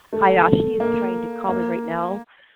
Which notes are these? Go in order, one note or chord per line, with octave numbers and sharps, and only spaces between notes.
A3
A#3
A#3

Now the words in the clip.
Hayashi is trying to call me right now